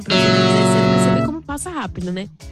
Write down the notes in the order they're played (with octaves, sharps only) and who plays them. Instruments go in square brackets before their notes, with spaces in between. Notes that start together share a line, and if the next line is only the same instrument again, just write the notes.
[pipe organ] A#2 C#3 E5 [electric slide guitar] F#3